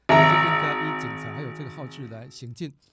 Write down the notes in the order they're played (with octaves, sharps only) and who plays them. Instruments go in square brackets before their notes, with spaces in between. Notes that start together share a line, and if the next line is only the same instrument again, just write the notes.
[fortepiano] G#1 E5 A#5